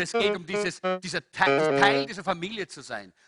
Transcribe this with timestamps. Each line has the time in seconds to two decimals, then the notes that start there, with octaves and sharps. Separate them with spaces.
0.14 A#3
0.22 G#3
0.53 G#3
0.84 F#3
1.46 C#3
1.58 D#3
1.71 C#3